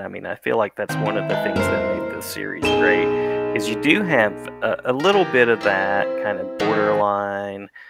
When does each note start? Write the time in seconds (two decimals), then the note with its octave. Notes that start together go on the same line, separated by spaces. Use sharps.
0.89 D#3 C4 C5 G5
1.06 E4
1.30 G#3 B4 A5
1.56 E4 A#4 C5
2.62 B1 G#4 E7 G7
5.00 G4 A#4
5.13 E3
5.61 C4 E4
6.60 F2 D#3 B3 C4 F#4 F5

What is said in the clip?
I mean, I feel like that's one of the things that made the series great. Is you do have a, a little bit of that kind of borderline